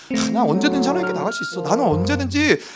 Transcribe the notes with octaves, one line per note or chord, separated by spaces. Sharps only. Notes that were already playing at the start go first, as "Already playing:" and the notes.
A3 C4
A2 D3 F#3
F6
F3 A#4
F#2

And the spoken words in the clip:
아, 나 언제든지 하나님께 나갈 수 있어. 나는 언제든지